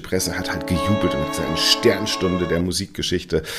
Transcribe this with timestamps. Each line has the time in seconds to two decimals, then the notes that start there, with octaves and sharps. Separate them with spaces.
0.12 A3 C#4 D#4
0.74 C#5
2.09 A2 C#5